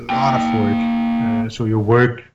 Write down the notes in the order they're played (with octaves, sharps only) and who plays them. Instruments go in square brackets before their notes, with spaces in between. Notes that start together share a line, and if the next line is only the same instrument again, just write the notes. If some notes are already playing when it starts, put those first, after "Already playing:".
[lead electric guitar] A#3 G5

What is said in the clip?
lot of work. Uh, so you work